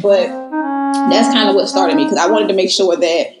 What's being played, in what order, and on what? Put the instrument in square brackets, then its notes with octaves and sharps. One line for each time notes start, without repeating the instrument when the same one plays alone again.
[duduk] G#3
A#3
C4
D#4
C#4
C#4
C#4
D#4
D#4
D#4